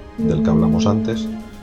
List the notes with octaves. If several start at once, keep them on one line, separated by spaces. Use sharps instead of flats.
A3